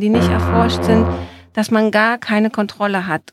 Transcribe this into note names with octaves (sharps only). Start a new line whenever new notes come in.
F2